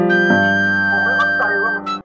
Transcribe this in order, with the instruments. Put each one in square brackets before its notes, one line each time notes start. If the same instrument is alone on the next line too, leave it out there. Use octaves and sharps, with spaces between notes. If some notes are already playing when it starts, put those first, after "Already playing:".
Already playing: [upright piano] F3 G3
[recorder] G6
[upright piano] G2
[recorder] E6